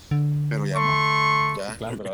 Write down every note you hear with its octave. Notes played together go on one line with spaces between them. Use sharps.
D3
A3 C6 C#6